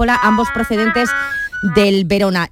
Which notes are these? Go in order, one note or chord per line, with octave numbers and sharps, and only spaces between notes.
B3 B5
C#4
D#4
E4
D#4
C#4 F#6
G#6
F#6
B3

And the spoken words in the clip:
Ambos procedentes del Verona.